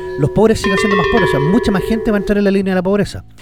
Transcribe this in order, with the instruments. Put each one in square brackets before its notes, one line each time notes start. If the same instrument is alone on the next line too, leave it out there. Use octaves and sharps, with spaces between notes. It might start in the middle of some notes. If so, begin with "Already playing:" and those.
Already playing: [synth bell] F#4
G4
A4
G#4
G4
F#4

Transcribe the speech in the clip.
los pobres sigan siendo más pobres. O sea, mucha más gente va a entrar en la línea de la pobreza.